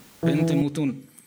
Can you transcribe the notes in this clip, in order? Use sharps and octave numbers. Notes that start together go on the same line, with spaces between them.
E3
E3